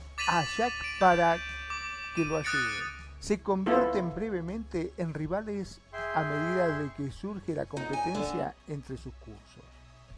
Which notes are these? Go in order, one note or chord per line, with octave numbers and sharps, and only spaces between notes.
D6 A6 B6 D#7 F7 F#7
D7
G6
D6
D#7
D#6 F#6 A6 A#6 C#7 D7
B3 E4 F4 A4
G#4 E5 G5 C6
D#4
G#5
D3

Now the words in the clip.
a Jack para que lo ayude. Se convierten brevemente en rivales a medida de que surge la competencia entre sus cursos.